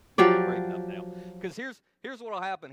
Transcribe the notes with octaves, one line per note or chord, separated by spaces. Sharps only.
F3 F#3 G4 D5